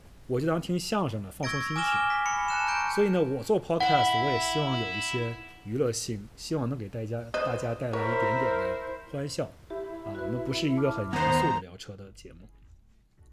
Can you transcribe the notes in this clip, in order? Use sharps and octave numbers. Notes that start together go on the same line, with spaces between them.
C#6 E6 G#6 A#6 D7
G#5 D6 F6 A#6 E7 G7
B6
B5 C#7
A5 F#6 E7
A#5 C#6 G6 D7
E4 F#5
B4 C5 D#5
E4 A#4 C5 C#5
E4 G4
F#4 B4
A5 D6 F6
D#2 E3 B3 C5 A#5